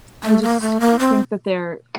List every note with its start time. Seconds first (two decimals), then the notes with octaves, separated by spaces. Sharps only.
0.24 A3
0.43 A#3
0.61 A3
0.80 A#3
0.99 C4